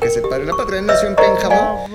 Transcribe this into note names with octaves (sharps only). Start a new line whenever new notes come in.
A#4 G5
G4
C#6
B4 C#5 D#5 E5 E6
A#4 C5 D5 D#5 A#5 C#6
D5 F5 G#5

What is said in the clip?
que es el padre de la patria, nació en Pénjamo.